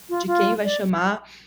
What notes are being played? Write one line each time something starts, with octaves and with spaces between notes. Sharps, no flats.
F4
F4
D5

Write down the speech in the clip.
de quem vai chamar,